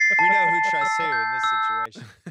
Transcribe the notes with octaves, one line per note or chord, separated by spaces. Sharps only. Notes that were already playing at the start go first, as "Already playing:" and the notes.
Already playing: A6 C7
A5
A5
E6
G6
E6